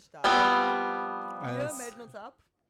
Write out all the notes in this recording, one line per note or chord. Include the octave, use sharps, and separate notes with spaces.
F3 G3 B3 C4